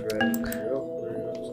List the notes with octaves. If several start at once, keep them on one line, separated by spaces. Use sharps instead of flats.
A#3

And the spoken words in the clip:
Oh, there goes.